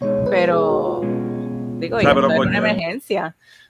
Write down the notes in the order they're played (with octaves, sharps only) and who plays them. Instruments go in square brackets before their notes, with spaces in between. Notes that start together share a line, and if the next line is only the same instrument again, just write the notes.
[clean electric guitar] B2 G#3 D#4 [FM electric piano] C#5
[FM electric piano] B4
G#4
F#4
F4
[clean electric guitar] B2 G#3 C#4
[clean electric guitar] A#2 F#3 C#4 [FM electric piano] D#4
[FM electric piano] A#4
C#5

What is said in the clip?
pero digo, yo pero una emergencia,